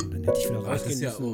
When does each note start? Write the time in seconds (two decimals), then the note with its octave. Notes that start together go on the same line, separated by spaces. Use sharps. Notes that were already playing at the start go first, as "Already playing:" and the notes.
Already playing: B2 D#3
0.13 A#3
0.27 B4 C#5
0.44 G3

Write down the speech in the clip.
Und dann hätte ich wieder rausgehen Ach, müssen.